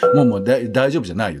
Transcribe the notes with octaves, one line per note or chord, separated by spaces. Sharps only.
B4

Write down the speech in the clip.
もうもう大丈夫じゃないよ。